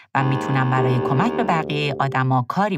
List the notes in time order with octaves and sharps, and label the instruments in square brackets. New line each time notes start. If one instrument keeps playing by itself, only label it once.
[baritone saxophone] D#2 [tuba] G#2
[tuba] D2 [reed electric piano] G4